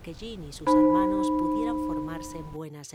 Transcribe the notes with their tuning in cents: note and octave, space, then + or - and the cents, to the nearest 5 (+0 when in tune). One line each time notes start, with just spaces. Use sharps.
D#4 -25 C5 +0 B5 +0